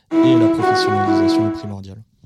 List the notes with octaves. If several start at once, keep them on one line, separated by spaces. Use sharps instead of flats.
E4
F#4
E4